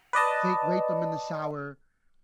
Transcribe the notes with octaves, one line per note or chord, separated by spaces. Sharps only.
B4 D5 D#5 A5